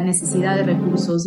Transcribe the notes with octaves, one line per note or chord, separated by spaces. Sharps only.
D3 F#3 G#3 C4